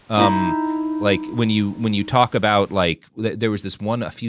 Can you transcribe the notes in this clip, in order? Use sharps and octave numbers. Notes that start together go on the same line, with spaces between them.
D#4 E4 A#5